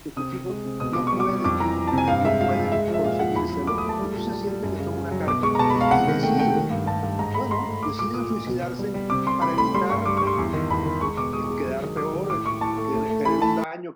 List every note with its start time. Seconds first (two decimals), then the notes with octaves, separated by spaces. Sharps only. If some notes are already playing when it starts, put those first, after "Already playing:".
0.17 C3 D#6
0.32 C3
0.49 G#3
0.65 C3
0.80 B2 D#6
0.93 B2 D6
1.07 C#6
1.13 G3
1.20 D6
1.28 G3
1.44 F2 D6
1.60 E3 A#5
1.76 E3
1.88 A5
1.92 C3
1.98 G#5
2.08 G2 F5
2.25 G#3 E5
2.40 G#3 F5
2.56 G#3
2.72 G#3 E5
2.88 F3
2.94 E5
3.04 A#2 F5
3.19 F3 F#5
3.35 E2 B5
3.52 F#3
3.67 A3 D6
3.78 D#6
3.83 A3
3.89 A5
3.99 G3
4.15 A#2
4.32 G3
4.47 G3
4.63 F#2
4.79 C#3
4.95 C#3
5.11 F#3
5.27 B2 D6
5.43 G#3 C#6
5.55 A#5
5.59 B2 A5
5.70 B5
5.75 G#3
5.81 F5
5.91 C3 F#5
6.08 D#3
6.23 A3 G5
6.39 A3 G5
6.55 D#3
6.70 G2
6.86 G2 A5
7.03 G2
7.19 G#2 A#5
7.34 A3 B5
7.51 G#2 C6
7.67 A3
7.82 A3 D6
7.98 A#2 D6
8.14 A#2 D#6
8.31 A#2
8.47 B2
8.62 B2
8.79 G3
8.94 G3
9.10 C3 D6
9.26 C3 C6
9.42 C3 B5
9.58 A3 B5
9.74 G3 C6
9.90 G2 C#6
10.06 G3 D6
10.17 C#6
10.22 G3 C6
10.37 E2
10.53 D#3
10.70 E2 B5
10.86 D#3
11.01 G#3 C#6
11.17 B2 D6
11.33 G#3 D#6
11.50 G#3
11.65 F#3
11.82 D#3
11.97 F#3 D6
12.13 D#3
12.30 A2 D6
12.45 A2 C#6
12.61 A2 A5
12.78 A3
12.94 A3
13.10 A3
13.25 E3 B5
13.41 A3 A5